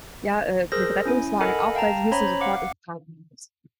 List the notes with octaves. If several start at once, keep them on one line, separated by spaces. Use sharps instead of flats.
G#4 A#4 C5 E6 G6 A#6
C#4 E4 G#5
A4 A#4 D#5 F#5 G#5 B5
F5 G5 A5 A#5
C#4 C5 C#5 A#5 B5
F5 F#5 D6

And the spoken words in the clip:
Ja, äh, den Rettungswagen auch, weil Sie müssen sofort ins Krankenhaus.